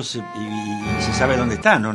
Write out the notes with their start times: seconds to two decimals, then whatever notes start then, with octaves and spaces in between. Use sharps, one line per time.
0.14 F4
0.48 G#5
0.83 D#2 A2 G3 F#4 D6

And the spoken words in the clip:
y, se sabe dónde está, ¿no?